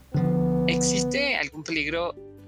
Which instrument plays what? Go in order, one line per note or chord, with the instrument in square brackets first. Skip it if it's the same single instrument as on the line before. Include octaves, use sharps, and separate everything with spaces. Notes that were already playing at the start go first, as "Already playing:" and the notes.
[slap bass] D3 F3 [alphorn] B3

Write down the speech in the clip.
¿Existe algún peligro?